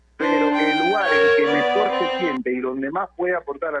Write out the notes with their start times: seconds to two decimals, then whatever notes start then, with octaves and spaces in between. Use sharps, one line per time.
0.20 D4 C5
0.54 G5
1.03 A#4 C#5
1.46 B3 D5
1.91 C4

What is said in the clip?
pero que el lugar en que mejor se siente y donde más puede aportar a